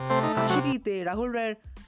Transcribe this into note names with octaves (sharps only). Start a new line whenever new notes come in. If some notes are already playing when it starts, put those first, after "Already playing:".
Already playing: C3
A3 C4 C5
D#4
C3 E4
F#3 F#4